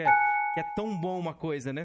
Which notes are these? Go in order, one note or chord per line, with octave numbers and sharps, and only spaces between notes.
G#5 A5 F#6 C#7